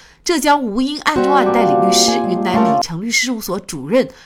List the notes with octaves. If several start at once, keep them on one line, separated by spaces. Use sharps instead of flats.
G3 C4 F#4
A#2 G4 A4
G#5
G#3
A3 C#4 F4 A4 A#4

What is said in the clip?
浙江吴英案中案代理律师、云南理成律师事务所主任